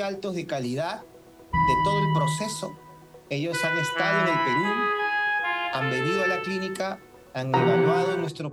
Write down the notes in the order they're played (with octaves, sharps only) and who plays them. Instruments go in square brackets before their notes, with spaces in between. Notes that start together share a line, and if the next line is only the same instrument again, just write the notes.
[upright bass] D#3 [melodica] B5
[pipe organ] B4
E3
B5
G#4
G#5
F4
A4
[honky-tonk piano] E3 F3 [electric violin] G4 F#5 [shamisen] A#5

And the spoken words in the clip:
altos de calidad de todo el proceso. Ellos han estado en el Perú, han venido a la clínica han evaluado nuestro